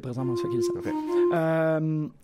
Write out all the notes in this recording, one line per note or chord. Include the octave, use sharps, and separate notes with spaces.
F4
D#4
F4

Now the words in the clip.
présentement, fait qu'ils savent. Euh,